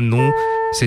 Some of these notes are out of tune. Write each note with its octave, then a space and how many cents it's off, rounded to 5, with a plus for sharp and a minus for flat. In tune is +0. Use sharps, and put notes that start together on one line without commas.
A4 +25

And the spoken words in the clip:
de nom, c'est